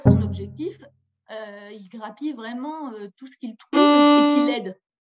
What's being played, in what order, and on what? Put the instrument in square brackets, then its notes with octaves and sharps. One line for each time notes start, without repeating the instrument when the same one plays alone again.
[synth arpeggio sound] F#2 C3 G#3
[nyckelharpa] D4